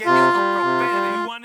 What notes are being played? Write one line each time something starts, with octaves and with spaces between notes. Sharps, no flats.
C3 F4
G3
C3
G3